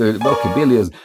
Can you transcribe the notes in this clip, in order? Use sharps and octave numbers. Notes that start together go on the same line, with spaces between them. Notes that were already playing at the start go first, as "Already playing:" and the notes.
A#4 D5 G#5 C#6